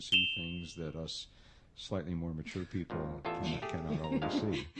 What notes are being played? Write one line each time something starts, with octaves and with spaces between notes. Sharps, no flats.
E7 F7 G7
G#1 C#2 F3
A1 E2 F4 A4 E5
A3 G4 G#4
A#5
G1 D2 G2 F3 G#3 F5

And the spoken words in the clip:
see things that us slightly more mature people cannot cannot always see.